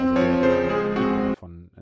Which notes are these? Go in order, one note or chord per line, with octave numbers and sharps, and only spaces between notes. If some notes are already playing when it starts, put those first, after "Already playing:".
Already playing: C4
F3 C#5
C#3 C5
G#3 G#4
C4 F#4